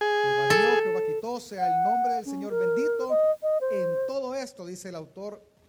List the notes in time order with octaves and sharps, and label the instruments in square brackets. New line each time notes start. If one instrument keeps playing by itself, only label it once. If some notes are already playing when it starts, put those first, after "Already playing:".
[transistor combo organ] G#4
[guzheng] A4
[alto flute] F#5
C#4
A#4
D#5
D#5
C5